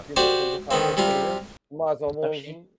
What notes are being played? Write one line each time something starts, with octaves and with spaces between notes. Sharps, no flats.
F#4 G4 C5 D5
D#3 B3 C4
C3 G3 F4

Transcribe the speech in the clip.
aqui, na- estamos a falar nas 300, Tomás Alonso sim.